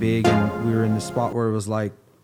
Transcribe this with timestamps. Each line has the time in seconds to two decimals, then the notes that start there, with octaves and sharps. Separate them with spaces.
0.24 F2 C#3 F3 G#3 F4 F5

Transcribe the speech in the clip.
big, and we were in the spot where it was like